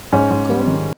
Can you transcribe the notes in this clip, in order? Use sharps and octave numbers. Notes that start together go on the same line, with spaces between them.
G#2 C#4
G#2
G3
D#3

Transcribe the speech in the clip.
comme